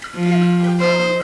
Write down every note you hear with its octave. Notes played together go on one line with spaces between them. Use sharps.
F3
C5